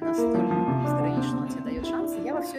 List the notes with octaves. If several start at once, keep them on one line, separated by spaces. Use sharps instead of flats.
E4
A#3
F3
F3
C3
D4
D3
C4
C4
C4
C4
E4
D4
D4
F4